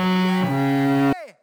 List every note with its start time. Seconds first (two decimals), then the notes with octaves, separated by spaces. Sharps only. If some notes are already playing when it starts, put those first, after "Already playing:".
Already playing: F#3
0.48 C#3